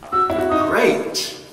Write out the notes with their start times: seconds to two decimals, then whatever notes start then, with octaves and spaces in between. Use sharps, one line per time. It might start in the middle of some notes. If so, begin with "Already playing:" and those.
0.12 F#4 E6
0.30 E4
0.38 F#4
0.50 D#4 D#6